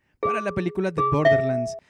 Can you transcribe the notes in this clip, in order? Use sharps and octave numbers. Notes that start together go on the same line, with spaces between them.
G#4
G#4
E5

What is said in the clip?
para la película de Borderlands.